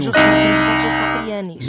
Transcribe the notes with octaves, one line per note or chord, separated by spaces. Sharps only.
C2 D#4 D#5 F#6